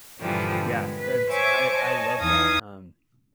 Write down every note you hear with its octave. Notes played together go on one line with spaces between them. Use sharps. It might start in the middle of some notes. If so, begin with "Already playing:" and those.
G2 A#2 D3 E3 F3 G3
G#3 B3
B4
C5 C#5 E5 G#5 C#6 D6
C#5 D#5 G#5 A5
E2 E3 D#4 F5 D#6 G#6